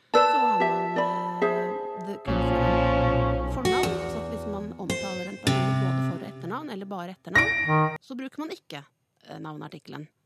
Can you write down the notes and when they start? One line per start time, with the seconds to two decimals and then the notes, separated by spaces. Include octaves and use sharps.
0.14 B4 D5 A5 E6
0.60 G4 E5
0.96 D5 B5
1.41 G#4 C5 E5
2.28 B1 A#2 F3 C#4
3.65 F#4
3.83 E2
4.90 C5
5.47 C3
7.35 A#6 D7
7.66 D#3